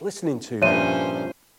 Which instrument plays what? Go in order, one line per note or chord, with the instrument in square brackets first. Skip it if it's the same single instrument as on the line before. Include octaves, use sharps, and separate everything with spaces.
[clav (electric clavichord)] G2 A#2 F3 [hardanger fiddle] C#4 C5 [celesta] C#5 E5 D#7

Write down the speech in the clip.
listening to them.